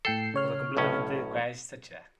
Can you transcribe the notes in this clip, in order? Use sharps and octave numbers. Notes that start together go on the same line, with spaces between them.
A2 A4 G5 C7
C#3 C#5 F6
B1 A2 C#4